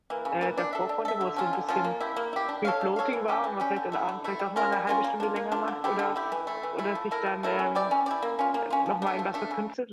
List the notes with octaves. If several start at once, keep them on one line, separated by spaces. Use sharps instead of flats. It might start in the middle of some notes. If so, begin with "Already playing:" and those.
E3 A#3
C#3
E3 A#3
D4
A4 E5
D4
A4 E5
D3
F3 C#4 F4
D3
F3 C#4 F4
A#3
E4 G4
A#3
E4 G4
D4
A4 C#5 F5
D4
A4 C#5 F5
E3
G3 C#4 G4
E3
G3 C#4 G4
D3
A3 E4
D3
A3 E4
G3
C#4 F4 A#4
G3
C#4 F4 A#4
A#3
D4 F4
A#3
D4 F4
D3
A3 E4 G4
D3
A3 E4 G4
E3
A3 E4
E3
A3 E4
F3
A3 E4 A#4
F3
A3 E4 A#4
C#4
E4 G4 D5
C#4
E4 G4 D5
A#3
C#4 F4
A#3
C#4 F4
F3
A3 D4
F3
A3 D4
C#3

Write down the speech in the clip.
äh, davor konnte, wo es so ein bisschen wie Floating war und man vielleicht am Abend vielleicht auch mal eine halbe Stunde länger macht oder, oder sich dann ähm, nochmal in was verkünstelt.